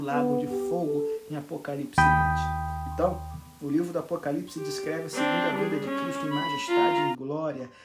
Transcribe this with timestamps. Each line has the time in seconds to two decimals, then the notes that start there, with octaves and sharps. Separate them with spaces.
0.11 B3
0.51 G4
0.85 A4
1.98 D#2 G5 B5 D#6 G6
4.56 G4
5.15 C4 D4
5.55 G3 G#4
5.84 C#4
6.32 B5
6.69 F4 A#5